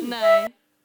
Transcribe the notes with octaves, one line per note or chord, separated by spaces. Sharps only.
E5